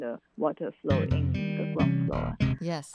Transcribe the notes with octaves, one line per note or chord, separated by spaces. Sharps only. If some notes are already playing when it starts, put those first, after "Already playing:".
G2 D#3 F3
F2 C3
D#3 G3
C3 E3 G3 C#4
D#1
D#1 D2 C3 G#3